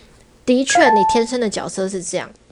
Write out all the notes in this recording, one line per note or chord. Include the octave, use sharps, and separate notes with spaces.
G#6
F5
A6
A5